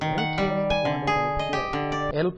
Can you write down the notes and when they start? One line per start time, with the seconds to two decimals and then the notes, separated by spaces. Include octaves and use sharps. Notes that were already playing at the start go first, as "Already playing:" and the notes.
0.01 D#3
0.18 F#5
0.38 G3
0.70 G#5
0.85 D3
1.07 G#4
1.39 D#5
1.53 G4
1.73 D3
1.92 D5